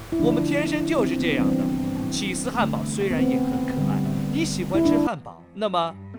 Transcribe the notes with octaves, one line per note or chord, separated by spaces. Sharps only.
E4
D3 F3 A3 D4
E4
C4
B3
D4
C3 E3 G3 C4
D3 A3
B3
C4
D3 G3
E4
D4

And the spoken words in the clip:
我们天生就是这样的。起司汉堡虽然也很可爱，你喜欢吃汉堡，那么